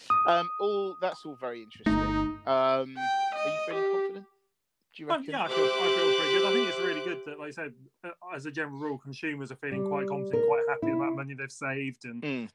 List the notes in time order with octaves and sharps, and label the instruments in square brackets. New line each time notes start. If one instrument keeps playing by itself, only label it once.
[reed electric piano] D#6
[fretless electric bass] G1 A3 [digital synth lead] D#4
[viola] G5
D#5
G4
[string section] G4 C5 E5 D6 F#6
[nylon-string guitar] G3
A#4
E4